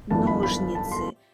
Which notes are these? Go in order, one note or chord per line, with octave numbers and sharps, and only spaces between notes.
G1 F#2 E3 B3 D4 A5
B5
B5
A5
C6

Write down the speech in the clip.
ножницы.